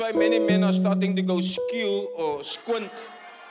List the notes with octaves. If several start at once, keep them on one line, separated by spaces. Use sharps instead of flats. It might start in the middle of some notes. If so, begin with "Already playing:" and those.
E4 B4 C#5
F#3
B4